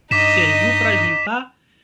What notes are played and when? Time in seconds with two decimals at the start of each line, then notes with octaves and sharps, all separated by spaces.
0.11 G2 D#4 D#5 D6 B6 E7